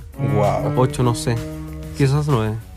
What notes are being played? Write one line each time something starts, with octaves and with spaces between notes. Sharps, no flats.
C#3
D3
D#3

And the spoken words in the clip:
Wow. ocho, no sé. Quizás nueve.